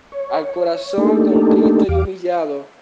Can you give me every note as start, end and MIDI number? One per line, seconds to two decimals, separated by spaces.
0.12 0.94 73
0.98 1.84 57
0.98 1.84 58
0.98 1.84 62
0.98 1.84 63
0.98 1.84 67
0.98 1.84 69
1.89 2.05 40
1.89 2.05 67
1.89 2.05 77
1.89 2.05 86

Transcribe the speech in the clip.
Al corazón contrito y humillado